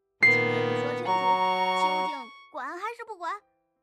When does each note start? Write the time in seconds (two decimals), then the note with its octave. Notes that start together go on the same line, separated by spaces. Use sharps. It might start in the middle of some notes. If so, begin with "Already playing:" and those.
0.23 A#2 D#3 B3 C7
1.06 F#3 A#5 C#6